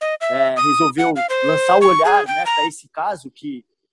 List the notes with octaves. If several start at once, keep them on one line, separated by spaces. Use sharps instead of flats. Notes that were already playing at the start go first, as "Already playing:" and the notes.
D#5
E5
D#6
F#5
F5
C5
C#6
G#4
G5
A#5